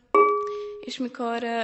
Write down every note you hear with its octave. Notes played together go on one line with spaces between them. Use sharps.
G#4